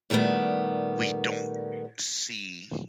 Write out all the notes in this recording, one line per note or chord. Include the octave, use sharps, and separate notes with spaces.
A#2 D#3 G3 A3 B3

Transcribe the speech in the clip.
we don't see,